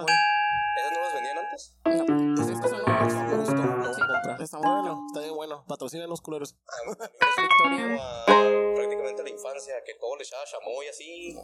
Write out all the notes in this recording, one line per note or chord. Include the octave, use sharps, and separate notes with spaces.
G#5 G6 G#6 D7 E7 F7
E4
D3
A#2
B4
A#1
A#2
A3
C#3
B2
F#6
F6
F5
D4 C6
B4
F#4
C#6
C#4
A#3
G#3 G#4 B4 C5 A#5